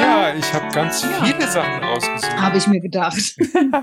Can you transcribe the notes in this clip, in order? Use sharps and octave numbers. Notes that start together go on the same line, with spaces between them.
F#3 F#4 G#4
F#3
D3 E4 F#4
A3
G4
C#4 E4 F#4
D3 F4
D3 E4
F#3 F4
D3 E4 F#4
F3 F4 G4
A3 G4 A4
D3 F#4 G#4
D3 F4 G4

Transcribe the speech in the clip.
Ja, ich habe ganz Ja. viele Sachen rausgesucht. Habe ich mir gedacht.